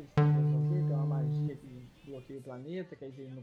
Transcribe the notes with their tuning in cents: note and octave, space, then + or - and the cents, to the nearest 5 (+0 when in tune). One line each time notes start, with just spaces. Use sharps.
D3 +25